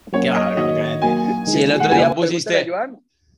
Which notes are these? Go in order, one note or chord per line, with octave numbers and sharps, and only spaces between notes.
F#3 A#3 C#4 F#4 C#5
D#5
D#3 A#3 F#4 D#5
F#3 A#3 F#4 G#5
D#3 G#3 D#4
F#5
C#3 A#3 C#4 F#4 G#5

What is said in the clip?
¿Qué va, bro? Cállate. Si el otro día pusiste.